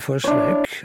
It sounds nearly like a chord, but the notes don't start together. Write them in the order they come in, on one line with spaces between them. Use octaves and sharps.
C#5 D4 E4